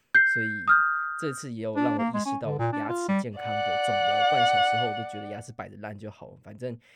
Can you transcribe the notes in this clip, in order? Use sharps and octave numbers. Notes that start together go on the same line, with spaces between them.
G6 C7
D#6 F6 G6
D4
A#3
G#3
C#4
D3
A#2
D4
F4
G3
D5 F#5